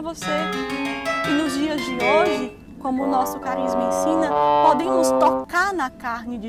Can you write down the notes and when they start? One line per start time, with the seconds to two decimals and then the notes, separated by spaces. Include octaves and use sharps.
0.22 F#3
0.38 G#4
0.52 C4
0.69 C#4
0.85 A#3
1.05 E5
1.24 F3
1.46 D5
1.78 C6
2.00 G#3
2.25 D4
2.98 G2
3.41 F#2
4.27 D3
4.83 C3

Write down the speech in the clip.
você. E nos dias de hoje, como o nosso carisma ensina, podemos tocar na carne de